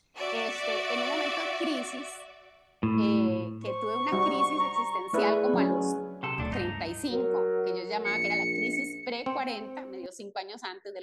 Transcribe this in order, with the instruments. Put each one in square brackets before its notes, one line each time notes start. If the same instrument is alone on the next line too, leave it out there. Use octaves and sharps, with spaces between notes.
[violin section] F#4 D5 E5
[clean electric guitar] A2
[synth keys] C5 [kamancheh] C#6
[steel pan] G3 D#4 F#4
[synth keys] A#5
[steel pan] A3 E4 B4 [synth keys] G#4 D5
[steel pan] F#3 C#4
[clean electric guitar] C3 A4
[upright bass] D1 [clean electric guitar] B1 D4
[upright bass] G2 [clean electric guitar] D#4
[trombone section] F#3 A#4
[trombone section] A#1 [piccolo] C#7
[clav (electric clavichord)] C4